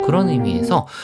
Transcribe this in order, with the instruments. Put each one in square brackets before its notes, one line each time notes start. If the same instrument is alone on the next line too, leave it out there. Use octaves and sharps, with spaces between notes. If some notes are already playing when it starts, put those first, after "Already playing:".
Already playing: [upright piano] G4
B2
B2
A#3
B2